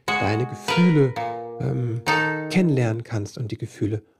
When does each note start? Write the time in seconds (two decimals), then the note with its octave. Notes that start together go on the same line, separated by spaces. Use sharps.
0.08 G#3 F#4
0.68 A#4 B4
1.16 A#2
2.06 D#3 D#4 A4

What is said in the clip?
deine Gefühle ähm, kennenlernen kannst und die Gefühle